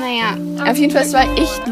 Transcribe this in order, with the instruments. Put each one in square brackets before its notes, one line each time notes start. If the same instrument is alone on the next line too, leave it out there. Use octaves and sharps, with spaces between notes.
[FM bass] F3 [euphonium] D4
[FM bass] G1 [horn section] C#4 F4 C5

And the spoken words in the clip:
Naja, Aber auf jeden Fall, es war echt vorne.